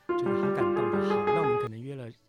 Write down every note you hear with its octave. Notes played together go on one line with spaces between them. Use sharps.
F4
G3
G3
F4
G#4
G3
G#4
G#4
G#4